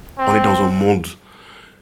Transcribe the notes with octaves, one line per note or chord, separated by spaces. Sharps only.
C4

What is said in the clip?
On est dans un monde